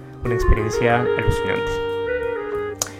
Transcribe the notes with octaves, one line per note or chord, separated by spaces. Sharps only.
F#4
F4
G#4
A#4
G#4
A#4
B4
A#4
G#4
G#4